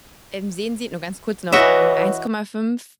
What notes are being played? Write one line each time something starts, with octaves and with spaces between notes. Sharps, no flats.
E3 F#4 C#5 D#5 E5